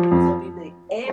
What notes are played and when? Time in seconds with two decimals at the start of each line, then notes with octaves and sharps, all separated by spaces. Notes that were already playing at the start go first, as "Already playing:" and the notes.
Already playing: F3
0.11 F2